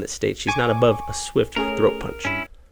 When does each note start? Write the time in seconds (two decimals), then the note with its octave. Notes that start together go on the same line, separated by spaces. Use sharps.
0.48 G#5 C#6 D6
1.56 A3 C#4 G#4 A#4
2.25 G2 C#4 E4